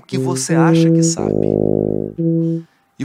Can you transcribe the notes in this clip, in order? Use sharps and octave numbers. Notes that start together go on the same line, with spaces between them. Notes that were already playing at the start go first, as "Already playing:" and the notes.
C3
E3
G#1
E3